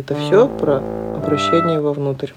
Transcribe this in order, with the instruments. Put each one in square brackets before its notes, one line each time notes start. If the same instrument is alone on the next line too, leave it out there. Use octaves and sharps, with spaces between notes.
[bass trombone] D3
A1
[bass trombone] G2 [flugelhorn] E5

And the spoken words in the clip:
Это все про обращение вовнутрь.